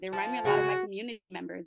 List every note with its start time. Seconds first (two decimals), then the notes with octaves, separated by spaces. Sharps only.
0.13 F3
0.45 C#3 F#4